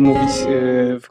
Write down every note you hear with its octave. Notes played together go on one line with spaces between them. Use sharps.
G#4
C#4
C4